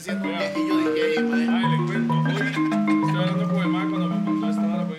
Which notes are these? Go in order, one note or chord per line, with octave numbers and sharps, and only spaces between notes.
G3
D4
D5
D#4
D#4
A#4
A#4
A#3
A#3
A#3
D#3
F4
A#3
D#3
C4
C4
D#4
G#3
D#4
D#3
F3
F3
F3
D#4
D#4
F3
G#3
D#4
G#3
G#3
F3